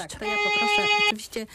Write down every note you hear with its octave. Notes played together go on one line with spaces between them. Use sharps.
G#4